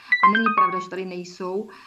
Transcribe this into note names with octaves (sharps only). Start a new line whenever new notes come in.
B6
C6
G6
D#6
C#6